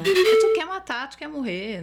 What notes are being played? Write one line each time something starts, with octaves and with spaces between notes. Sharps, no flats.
G4
F#4
A4